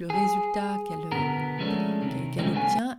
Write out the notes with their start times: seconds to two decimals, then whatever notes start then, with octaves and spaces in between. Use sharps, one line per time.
0.10 G#4
1.12 B2 D3 B3 A#4
1.58 F3 G#3 A3 C#4 D4
2.02 C3 D#3
2.39 D#3 G#3 A3 C4 C#4 D#4
2.52 C2 G3 A3 B3 D4 G#5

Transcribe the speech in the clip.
le résultat qu'elles euh, qu'elle obtient,